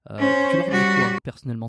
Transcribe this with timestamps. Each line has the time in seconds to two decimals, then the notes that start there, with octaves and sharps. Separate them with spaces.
0.19 C#4 C5
0.68 G3 F#4